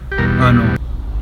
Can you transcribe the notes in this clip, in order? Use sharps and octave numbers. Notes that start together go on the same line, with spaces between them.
G4
E2 B2 G3 A#4
B4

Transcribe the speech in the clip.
あの